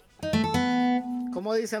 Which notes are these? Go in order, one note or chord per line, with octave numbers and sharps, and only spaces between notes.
D#4
A3
A4
B3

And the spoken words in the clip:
¿Cómo dice?